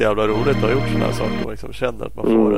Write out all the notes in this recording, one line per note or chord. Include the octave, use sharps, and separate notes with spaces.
A#2 G3 A#3 D#4 C6
C6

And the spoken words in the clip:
jävla roligt att ha gjort sådana här saker. Man liksom känner att man får Mm.